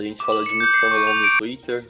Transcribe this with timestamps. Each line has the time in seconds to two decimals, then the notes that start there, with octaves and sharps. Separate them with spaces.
0.20 D6
0.32 F#7
0.46 C#7
0.60 G6
0.74 C7
0.91 C#6
1.07 F7
1.24 D7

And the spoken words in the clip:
gente fala de muito Fórmula 1 no Twitter,